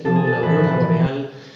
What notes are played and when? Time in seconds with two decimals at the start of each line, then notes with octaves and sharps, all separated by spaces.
0.04 C3 F3 A4
0.16 G#4
0.27 A4
0.43 A2 E3 B4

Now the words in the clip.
que hubo una aurora boreal